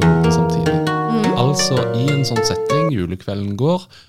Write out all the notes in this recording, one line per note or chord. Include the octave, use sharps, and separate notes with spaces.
E2
A#3
D#3
F#4
F#3
D5
A#2
F5
A4
C#5